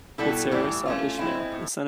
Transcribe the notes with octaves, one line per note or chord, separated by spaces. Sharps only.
B2 G3 B3 E4 A4
A2 E3 G3
A3 C#4 F4
G#3 C4 E4
A2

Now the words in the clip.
But Sarah saw Ishmael, the son